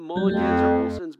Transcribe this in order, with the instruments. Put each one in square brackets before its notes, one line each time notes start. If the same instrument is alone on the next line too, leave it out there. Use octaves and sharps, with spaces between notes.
[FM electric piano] F#3 G3
[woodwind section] F2 [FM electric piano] A3